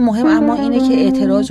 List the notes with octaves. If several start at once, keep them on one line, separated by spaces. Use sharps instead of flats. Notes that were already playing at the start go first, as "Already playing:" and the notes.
D#4
D4
C#4
C4